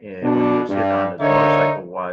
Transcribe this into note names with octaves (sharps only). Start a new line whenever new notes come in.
B2 D4
G2
D3 D#4 A#4 C#5 E5